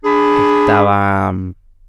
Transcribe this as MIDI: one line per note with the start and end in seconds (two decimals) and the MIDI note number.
0.05 0.85 62
0.05 0.85 68
0.05 0.85 83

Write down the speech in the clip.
estaba mm,